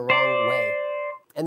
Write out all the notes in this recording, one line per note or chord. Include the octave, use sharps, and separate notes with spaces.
C5 D5